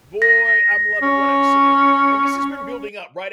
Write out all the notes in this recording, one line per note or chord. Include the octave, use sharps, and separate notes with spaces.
A#6
C#4